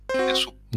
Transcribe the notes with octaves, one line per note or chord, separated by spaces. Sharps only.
C4 F#4 C5